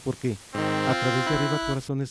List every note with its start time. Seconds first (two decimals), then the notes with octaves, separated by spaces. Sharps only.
0.55 G#2 D#3 C4
0.92 F4
1.27 E4 F#6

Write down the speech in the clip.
porque a través de Arriba Corazones